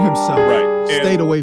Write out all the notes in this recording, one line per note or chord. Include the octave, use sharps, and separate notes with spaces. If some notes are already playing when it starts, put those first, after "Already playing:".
Already playing: G3 D4 G4 A#4
G#4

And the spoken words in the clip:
himself. Right. And- Stayed away